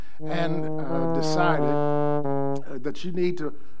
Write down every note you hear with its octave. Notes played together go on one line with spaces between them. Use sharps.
D#3
E3
D#3
D3
C#3